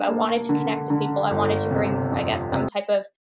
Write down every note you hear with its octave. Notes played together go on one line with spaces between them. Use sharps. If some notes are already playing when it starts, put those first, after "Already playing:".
Already playing: D4
A#3
D3
D3
G1
C3
F2
C3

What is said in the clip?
I wanted to connect to people. I wanted to bring, I guess, some type of